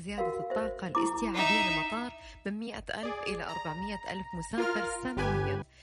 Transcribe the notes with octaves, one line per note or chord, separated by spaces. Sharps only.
F#4 A#4 F5
C5 E5
E4 A#5 D6
D#4 E5
G#4 D5
A#5
F4 A#4 F6
G1 G4 B4 G#5